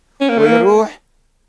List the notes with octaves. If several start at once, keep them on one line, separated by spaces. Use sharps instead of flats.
C#4
A#3
A3
A#3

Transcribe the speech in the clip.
ويروح